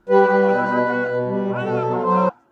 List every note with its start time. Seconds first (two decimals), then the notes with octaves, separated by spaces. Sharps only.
0.09 G3 B4
0.28 G3
0.48 B2
0.68 B2
0.87 B2
1.06 B2
1.27 G3
1.45 B2
1.65 B2 A4
1.84 F#3
2.03 F#3 C5